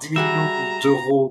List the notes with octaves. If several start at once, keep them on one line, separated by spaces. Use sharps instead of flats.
G3 F#4 G#4 E5 A#5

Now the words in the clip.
10 millions d'euros